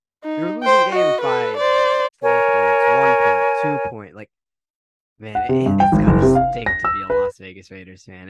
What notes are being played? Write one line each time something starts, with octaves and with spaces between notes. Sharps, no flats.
D#4
C5 G5
F#4 D#5
A4 B4
C5 D5
A#4 C#5 G#5
F#5
C3
G2
G5
G#1
F#1
C3
F5
A#6
E6
B4